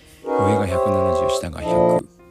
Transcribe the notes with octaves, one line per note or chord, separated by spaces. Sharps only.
C#4 D#4 F#4 G#4 A#4 B4
G4 C5 C#5 E5
A#2 F3 D4 E4 A4 D#5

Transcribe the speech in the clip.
上が170下が100